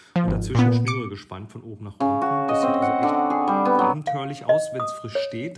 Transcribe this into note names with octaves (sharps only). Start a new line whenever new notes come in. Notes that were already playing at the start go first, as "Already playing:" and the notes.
F3
G#1
A#2 B3
D6 C#7
C#3
F#4
D#5
C4
F#5
D3
G#4
G3
B3
F#3
F5
D#5
D#6
C#5